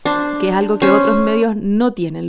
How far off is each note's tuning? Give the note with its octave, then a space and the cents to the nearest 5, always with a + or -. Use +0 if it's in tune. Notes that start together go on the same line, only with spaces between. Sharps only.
D4 +0 C5 +0
C#4 +0 C5 +0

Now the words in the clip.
que es algo que otros medios no tienen.